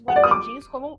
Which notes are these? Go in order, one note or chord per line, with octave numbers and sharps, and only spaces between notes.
F#5
D5
D#6
D6